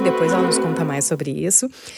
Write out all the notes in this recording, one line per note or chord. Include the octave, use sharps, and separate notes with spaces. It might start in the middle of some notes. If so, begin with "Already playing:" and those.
Already playing: A3 C4 F#4 B4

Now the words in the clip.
Depois ela nos conta mais sobre isso,